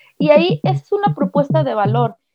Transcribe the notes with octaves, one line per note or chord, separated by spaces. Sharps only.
E3
F#3
D3
C#3
D3
F#3
E3
C#3
B2
C#3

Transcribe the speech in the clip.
y ahí es una propuesta de valor,